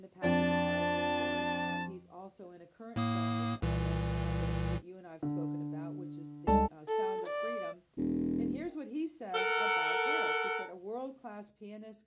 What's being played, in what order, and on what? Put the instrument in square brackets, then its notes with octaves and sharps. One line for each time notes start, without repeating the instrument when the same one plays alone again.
[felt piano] F2 [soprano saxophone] D4 [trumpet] A5
[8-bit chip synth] A2 A#3 D#6
C2 A#2 E3
[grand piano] D3
[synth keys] C#2 G3 G#3 [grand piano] A4 A5
[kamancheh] A4
D5
[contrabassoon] E1
[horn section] A4 A#4 F#5